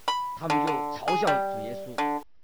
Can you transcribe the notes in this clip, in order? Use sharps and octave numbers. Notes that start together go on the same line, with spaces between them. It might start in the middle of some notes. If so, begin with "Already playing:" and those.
B5
D3
D3
G#4
G3
D3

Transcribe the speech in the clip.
他们就嘲笑主耶稣，